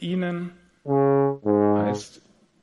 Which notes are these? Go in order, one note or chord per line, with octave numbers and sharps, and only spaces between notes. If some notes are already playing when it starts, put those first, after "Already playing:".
C#3
G#2